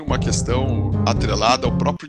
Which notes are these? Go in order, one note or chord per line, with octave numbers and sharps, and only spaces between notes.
D#1 G#1 F2 C3
C2 G2 A#2 D3
G2 D3 G#3
F#1 B1 C#3 F#3
C4
F2 C#3 F3